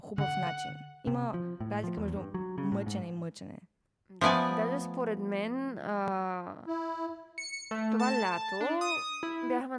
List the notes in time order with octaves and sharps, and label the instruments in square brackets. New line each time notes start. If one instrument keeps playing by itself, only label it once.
[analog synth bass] D3 [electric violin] F#5
[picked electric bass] C3
F3
A2
F3
E2
G2
F#3
C#3
A2
G#2
[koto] F3 A3 B3 D5 G#5
[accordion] E4
[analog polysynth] C#7
A3
A5
D4
D#6
E4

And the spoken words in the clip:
хубав начин. Има разлика между мъчене и мъчене. Да, даже според мен а, това лято бяхме